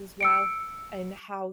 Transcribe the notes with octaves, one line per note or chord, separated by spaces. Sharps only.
E6 C#7 D7